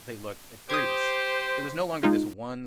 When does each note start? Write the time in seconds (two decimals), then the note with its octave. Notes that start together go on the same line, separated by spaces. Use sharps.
0.70 G4 C5 D#6 G#6
2.03 G#3 D#4 F4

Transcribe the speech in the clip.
they looked at Greece. It was no longer this one